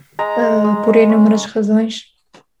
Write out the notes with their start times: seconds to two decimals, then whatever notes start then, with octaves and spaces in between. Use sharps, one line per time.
0.19 G#3 A#5
0.42 G#3
0.64 G#3
0.87 G#3
1.09 C#4